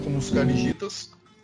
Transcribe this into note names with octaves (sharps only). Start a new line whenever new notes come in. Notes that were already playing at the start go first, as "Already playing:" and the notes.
Already playing: G1 G2 D3 G3
F1 E2 B2 F#3 A3